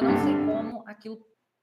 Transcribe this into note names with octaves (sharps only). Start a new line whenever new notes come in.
C3
G2
D3